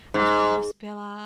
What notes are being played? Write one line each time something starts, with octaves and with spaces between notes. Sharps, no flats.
G#2